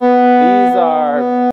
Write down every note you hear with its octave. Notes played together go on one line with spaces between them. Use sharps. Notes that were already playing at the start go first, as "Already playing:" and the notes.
Already playing: B3
B3